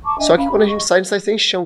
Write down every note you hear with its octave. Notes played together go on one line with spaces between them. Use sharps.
A5 A#5 C#6 D6
D4 D#5 E5 G#5
C#4 F5 A#5 B5
G4 G#4
D#5 C#6